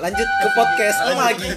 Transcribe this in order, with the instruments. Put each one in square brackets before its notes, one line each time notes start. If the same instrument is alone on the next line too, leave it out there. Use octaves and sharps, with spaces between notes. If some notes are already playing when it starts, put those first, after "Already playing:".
[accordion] G5 F#6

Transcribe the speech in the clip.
lanjut ke podcast. Oh, lagi